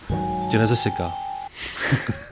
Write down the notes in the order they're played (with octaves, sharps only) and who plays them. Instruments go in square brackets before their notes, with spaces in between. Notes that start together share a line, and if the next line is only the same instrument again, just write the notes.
[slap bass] G#2 D#3 F#3 [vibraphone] G#5
[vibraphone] A5
G5
G5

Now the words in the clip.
tě nezeseká.